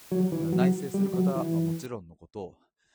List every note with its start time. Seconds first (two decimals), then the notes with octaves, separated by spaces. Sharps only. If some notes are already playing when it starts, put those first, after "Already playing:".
0.12 F#3
0.32 E3
0.52 F#3
0.94 G3
1.14 F#3
1.35 E3